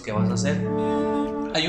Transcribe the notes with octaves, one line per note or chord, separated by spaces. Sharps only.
A2 F#3
A3 D4